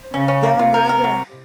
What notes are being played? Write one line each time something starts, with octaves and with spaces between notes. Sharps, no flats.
C#3 C#4
C#4
A#3
C3 F4
A#4
A#4
F#3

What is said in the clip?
der jeg møter,